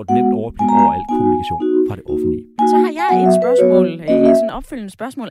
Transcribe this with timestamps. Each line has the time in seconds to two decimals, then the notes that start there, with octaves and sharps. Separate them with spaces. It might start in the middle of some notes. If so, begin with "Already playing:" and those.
0.09 G#3 B3 F#4 F#5
0.59 G#3 B3 F#4 G#5
0.69 A#5
0.79 G#5
1.09 B3 D#4 F#4 G#5
1.58 B3 D#4 F#4
2.08 A#3 D#4 F#4
2.58 A#3 D#4 F#4 G#5
2.99 G#5
3.08 F#3 B3 F#4 F#5
3.26 E5
3.42 B4
3.58 F#3 B3 F#4 C#5
4.08 A#3 C#4 F#4 D#5
4.25 E5